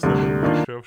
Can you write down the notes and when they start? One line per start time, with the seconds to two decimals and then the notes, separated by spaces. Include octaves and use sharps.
0.03 D2 C3 G3
0.43 D#3 A#3 D4 F4